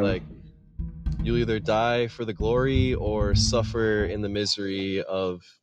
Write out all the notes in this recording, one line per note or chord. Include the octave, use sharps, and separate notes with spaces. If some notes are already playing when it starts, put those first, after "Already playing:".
D#3
E3
D#3
E3
D#3
D3
C#3
G2
G#2
A2
A2
A2
A2
F2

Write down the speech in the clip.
Like you'll either die for the glory or suffer in the misery of